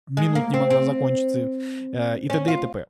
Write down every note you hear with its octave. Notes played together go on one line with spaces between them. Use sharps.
G#3
A#3
C4
C4
C#4
F4